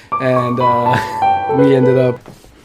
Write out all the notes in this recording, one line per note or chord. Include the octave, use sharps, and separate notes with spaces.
D6
C#6
B5
A5
G5
A4
B4
B4